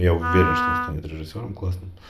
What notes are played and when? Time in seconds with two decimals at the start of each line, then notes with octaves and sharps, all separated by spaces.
0.22 B3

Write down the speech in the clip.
Я уверен, что он станет режиссером классным.